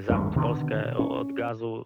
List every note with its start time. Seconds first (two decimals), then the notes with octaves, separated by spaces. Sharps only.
0.09 G#1 E2 G2 A3
0.36 B2 D3 D#3 B3
0.99 C#4